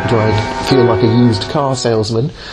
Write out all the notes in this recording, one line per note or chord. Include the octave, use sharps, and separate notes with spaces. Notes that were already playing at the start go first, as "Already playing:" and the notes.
Already playing: E2 C3 F#3 G4
F#4